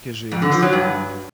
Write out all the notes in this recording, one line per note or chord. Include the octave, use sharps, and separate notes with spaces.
F2
D3
F3
F#3
G2